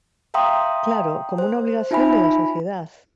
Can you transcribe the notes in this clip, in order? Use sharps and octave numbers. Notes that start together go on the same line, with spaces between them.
E5 F5 G5 A#5 C6 D#6
C5
D#4 F4 E5 G#5 B5